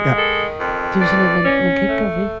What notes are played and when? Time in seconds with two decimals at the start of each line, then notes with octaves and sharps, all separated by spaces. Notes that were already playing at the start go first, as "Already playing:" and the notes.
Already playing: G#3
0.16 D#3 A4
0.59 F2
1.01 E3 D5
1.44 C#4
1.88 A3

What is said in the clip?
Ja. Det er jo sådan noget, man, man kan ikke gøre ved.